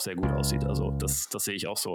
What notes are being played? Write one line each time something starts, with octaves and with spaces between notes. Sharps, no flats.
C#2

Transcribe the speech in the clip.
sehr gut aussieht. Also das, das sehe ich auch so.